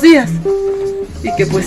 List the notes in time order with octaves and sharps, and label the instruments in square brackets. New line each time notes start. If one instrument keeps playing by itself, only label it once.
[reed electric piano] E3
G4
D#2
F5
D#3